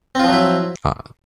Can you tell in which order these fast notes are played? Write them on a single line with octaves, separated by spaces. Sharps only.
C4 F4 F3 F#3 E4